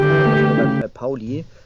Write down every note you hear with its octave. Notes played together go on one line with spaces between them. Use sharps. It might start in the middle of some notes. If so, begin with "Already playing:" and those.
Already playing: D3 G4
E3
A3
A3
C#3